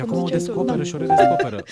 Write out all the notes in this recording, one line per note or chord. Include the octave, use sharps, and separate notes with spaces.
C4 G4
F3
G4
C4
F3
C4 G4
G5
C3 D5 F5